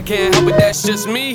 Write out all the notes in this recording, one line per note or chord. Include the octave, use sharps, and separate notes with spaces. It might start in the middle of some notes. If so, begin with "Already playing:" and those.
G#4
F#4
F4
D#5